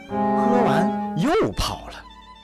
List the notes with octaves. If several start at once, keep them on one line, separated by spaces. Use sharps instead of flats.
C3 G#3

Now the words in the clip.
喝完又跑了。